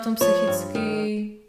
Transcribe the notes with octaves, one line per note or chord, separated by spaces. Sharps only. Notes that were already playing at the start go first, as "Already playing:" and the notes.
F3 C#5
G2
D#3